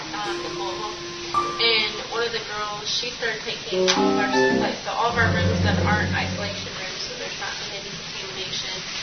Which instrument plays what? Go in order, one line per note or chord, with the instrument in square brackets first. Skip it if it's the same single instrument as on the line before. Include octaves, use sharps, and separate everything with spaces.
[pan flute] F4
[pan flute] F4 [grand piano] D6
[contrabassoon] F#3
[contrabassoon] G2 [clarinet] C4
[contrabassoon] C3 [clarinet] A5
[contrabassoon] C2 [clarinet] A#3
[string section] G1 F#2 F3